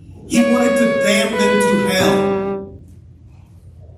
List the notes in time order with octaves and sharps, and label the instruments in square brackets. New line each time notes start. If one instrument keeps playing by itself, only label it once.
[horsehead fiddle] C#5
B4
G3